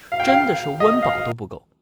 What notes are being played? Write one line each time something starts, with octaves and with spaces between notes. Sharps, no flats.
F5
G5
F5
D#5
F5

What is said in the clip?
真的是温饱都不够。